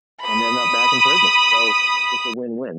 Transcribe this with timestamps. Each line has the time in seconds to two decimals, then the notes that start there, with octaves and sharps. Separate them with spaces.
0.21 B5 D#6